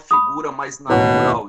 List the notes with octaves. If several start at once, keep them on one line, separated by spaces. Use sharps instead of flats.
B5 D#6
A1 D#2 B2 E4 B4 C#5 F#5